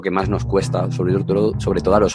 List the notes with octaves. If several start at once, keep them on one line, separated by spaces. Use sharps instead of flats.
C2 A#2
B2 D#3 E3
B2 D3 D#3 F3
E3 F3 G3 C4
C2 G#2 B2
G1 D2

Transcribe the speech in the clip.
que más nos cuesta, sobre todo, sobre todo a los